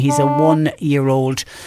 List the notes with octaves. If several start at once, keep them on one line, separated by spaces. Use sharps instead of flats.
D4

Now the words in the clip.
He's a one year old.